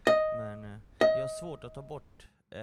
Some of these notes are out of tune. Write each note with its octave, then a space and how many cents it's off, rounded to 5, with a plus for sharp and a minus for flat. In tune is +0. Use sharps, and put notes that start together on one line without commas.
D#5 +0
D#5 +25